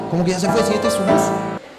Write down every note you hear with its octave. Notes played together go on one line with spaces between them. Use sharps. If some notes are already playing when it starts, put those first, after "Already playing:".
Already playing: A1 A2 G3
G2 E3 G3 E5
D5
C5
D5
A1 A2 G3 E5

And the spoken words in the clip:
¿Cómo que ya se fue si este es su bus?